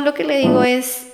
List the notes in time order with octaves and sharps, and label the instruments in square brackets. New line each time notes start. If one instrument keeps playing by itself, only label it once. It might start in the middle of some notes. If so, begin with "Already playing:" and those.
[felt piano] A2 F3 G#3 B3 D4